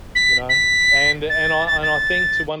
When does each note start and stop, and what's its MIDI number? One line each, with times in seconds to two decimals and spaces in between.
0.15 0.36 95
0.49 1.10 95
1.29 1.64 93
1.66 1.77 93
1.82 2.41 93